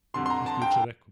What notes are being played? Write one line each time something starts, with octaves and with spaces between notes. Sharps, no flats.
F2 D3 G3 C6
C6
A#5
A5
G5